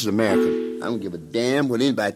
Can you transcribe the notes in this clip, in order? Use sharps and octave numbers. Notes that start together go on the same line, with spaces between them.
B3 E4 F#4 A4